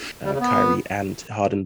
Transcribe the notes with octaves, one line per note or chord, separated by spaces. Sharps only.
G3
C#3
B3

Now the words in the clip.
uh, Kyrie and Harden.